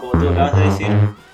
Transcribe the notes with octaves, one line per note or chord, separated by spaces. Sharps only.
E2
F2
G2
G#2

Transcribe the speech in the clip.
Como tú acabas de decir,